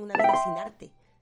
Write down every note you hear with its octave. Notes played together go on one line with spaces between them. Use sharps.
E5 G5 A5 B5 C6